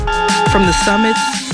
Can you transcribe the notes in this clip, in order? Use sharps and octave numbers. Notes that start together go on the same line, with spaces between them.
G#5 A5 F6